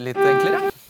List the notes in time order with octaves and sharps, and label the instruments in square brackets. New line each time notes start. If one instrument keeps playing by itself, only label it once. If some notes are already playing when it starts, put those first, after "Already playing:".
[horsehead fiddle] G4